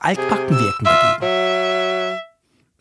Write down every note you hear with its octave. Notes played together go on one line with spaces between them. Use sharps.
C3 G#4
E6
F4 E5
F#3 E5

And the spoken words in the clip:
altbacken wirken dagegen.